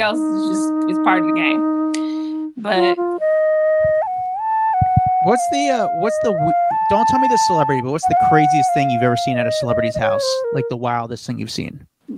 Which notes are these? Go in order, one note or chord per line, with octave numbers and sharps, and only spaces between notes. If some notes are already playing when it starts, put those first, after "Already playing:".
D#4
F4
F4
D#5
A5
F#5
A5
F#5
F5
D#5
F5
A5
F#5
F5
F#5
F5
D#5
C#5
D#5
D#5
C#5
C5
A#4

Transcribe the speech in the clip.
else is just it's part of the game. But What's the uh what's the don't tell me the celebrity, but what's the craziest thing you've ever seen at a celebrity's house? Like the wildest thing you've seen?